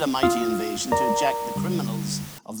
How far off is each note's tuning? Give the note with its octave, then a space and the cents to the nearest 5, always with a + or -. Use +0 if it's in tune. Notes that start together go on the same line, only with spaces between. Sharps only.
F4 +0 F5 +0 D#6 +25
A#4 +10 D5 +0 A#5 -15
D3 +0 G3 +0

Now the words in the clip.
a mighty invasion to eject the criminals of